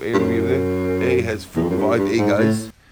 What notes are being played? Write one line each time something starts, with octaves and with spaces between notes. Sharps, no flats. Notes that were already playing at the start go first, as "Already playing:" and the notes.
G2
F#2
E2
F2
F#2
G2
G2
G#2
A2